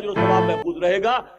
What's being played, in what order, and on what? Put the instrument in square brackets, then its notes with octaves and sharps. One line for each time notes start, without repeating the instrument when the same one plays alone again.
[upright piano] A2 F3 A3 [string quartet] A4